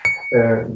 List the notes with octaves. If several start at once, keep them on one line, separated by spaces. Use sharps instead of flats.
C#7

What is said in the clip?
eh,